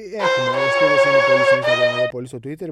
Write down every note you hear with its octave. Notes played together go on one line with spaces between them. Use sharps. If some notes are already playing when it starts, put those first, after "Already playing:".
C5
C#5
D#5